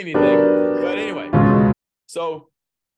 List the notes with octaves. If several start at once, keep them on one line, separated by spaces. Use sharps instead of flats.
F#3 B3 D4 G4 A#4
C#2 B2 G#3 C#4 F4